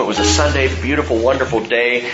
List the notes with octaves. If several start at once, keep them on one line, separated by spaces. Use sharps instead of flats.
E2 D#4 G#4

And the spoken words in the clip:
It was a Sunday, beautiful, wonderful day.